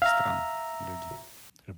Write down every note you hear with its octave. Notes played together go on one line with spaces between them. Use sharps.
E5 F5 A#5